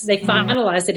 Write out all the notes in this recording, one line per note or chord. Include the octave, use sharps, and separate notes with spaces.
B2 F#3 G#3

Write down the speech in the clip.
They finalized it.